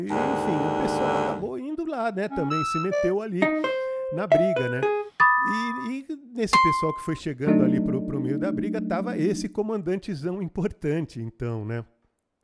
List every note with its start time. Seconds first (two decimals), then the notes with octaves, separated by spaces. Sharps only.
0.10 D#2 G#2 D3
2.29 C#4
2.50 E6
2.92 D5
3.42 D#4
3.64 C5
4.32 E5
4.56 B4
4.83 G#4
5.20 B5 D6 D#6 A6
6.53 C6
7.47 F#3 A3 D4 D#4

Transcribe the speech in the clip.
E, enfim, o pessoal acabou indo lá, né? Também se meteu ali na briga, né? E, e nesse pessoal que foi chegando ali para o meio da briga, tava esse comandantezão importante, então, né?